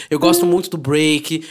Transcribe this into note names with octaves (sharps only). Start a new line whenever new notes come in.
E4
F4